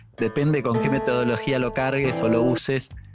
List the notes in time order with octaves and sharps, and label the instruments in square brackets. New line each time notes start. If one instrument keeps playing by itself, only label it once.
[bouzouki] A2
[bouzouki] G#3 [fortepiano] A3
[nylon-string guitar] E3 [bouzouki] C4 D5